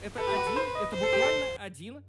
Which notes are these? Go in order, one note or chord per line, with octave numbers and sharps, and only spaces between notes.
A4 B4
G4
F#4
A4
C5
D#5
C5
A4
G4
A4